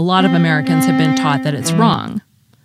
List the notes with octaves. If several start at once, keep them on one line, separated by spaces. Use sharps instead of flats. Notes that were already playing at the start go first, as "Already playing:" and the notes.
C4
C4
E3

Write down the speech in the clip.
lot of Americans have been taught that it's wrong.